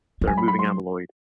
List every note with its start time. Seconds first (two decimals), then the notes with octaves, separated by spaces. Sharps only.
0.21 G3
0.27 F#3 G#5
0.37 B5
0.48 B5
0.59 C6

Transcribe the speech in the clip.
So removing amyloid